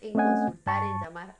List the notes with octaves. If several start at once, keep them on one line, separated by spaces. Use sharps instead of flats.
A3 C4 C#4 D#5 F#5 G#5
G2 A5 C#6